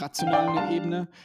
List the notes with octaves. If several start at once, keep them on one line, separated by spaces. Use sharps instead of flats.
D3 G5
F5
D5 G5
C6
G3 D4 F5 A5